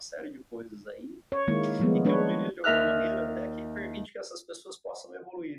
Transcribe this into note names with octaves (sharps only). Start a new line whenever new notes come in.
C#5
D#3 G#3 A#3 E4
F3 G3 G#3 A#3 B3
G#3 D4 B4 C#5
D#2 A#4 E5 F6 F#6